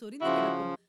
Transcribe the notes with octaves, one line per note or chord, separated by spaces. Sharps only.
C#3 F3 E4 F#4